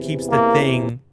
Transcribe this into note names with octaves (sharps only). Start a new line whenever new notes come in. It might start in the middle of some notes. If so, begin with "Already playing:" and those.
Already playing: E2 C3 E3
A#3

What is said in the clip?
keeps the thing